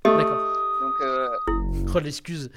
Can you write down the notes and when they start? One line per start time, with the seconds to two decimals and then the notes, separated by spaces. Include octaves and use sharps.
0.05 A3 G4 D#5 D#6
1.47 F#1 E4